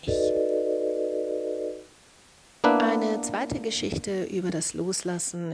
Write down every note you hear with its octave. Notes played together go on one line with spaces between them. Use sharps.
D#4 F#4 A4 B4 D5 D#5
A#3 B3 D4 E4 B4